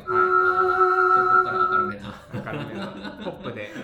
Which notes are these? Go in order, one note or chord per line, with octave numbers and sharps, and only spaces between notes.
F#4 E6 F6